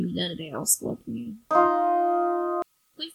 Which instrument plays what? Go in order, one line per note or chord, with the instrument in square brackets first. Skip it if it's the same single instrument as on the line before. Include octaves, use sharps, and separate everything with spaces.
[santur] D#4 F4